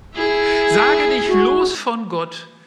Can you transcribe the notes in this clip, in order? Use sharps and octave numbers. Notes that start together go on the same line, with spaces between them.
E4 G#4
F#4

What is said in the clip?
Sage dich los von Gott